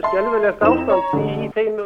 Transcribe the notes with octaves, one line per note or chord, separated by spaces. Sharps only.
E5 A5 C6
F2 C4 D#4 E4 E7
C#5 A#5
A1 D3